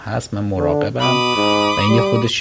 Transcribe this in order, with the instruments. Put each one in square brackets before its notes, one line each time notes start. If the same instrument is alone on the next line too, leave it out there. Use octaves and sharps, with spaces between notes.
[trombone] D3
[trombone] B2 [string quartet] B5 D6 D#6
[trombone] G#2
G3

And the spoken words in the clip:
هست من مراقبم. و این یه خودش